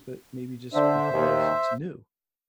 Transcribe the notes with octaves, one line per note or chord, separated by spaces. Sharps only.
D3 D4 C5 E5
D#2